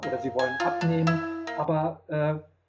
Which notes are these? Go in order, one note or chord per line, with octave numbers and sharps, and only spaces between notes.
A#3
G#5
F4
D4
E4
A#3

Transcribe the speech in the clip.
oder sie wollen abnehmen. Aber äh,